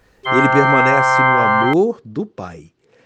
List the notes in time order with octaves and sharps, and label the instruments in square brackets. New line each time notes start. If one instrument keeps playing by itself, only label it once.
[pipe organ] C3 C6